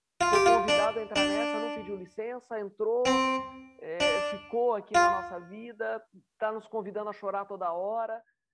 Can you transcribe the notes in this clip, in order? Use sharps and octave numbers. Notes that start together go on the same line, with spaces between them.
F4
G4
F4
D4
D4
C4
D4
F4